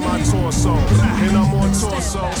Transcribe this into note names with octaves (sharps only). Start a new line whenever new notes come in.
A#3
A#1
C3
A#1
F1
G#2
A3
G#3
G#3
C#3
G3
F#2